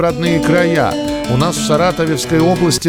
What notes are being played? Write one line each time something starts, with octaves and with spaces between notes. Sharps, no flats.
B3
D4
B3
D4
D4
D4
D3
A3
D3
A3
D3
A3
B2
B2
F#3
B2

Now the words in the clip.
родные края. У нас в Саратовской области